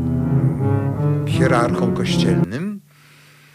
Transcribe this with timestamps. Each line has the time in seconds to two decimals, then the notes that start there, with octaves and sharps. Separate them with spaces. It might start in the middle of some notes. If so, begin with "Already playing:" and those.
Already playing: E2 C3
0.21 C#3
0.58 G#2 C#3
0.96 D3
1.32 F2 C#3 E3
1.69 F#3
2.06 E2 C#3 F3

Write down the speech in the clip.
um, hierarchą kościelnym,